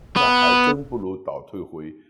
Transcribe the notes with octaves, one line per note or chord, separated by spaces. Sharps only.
B3